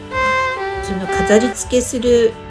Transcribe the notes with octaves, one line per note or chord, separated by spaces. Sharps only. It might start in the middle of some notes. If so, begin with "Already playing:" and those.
C5
G4
G4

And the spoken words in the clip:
その飾り付けする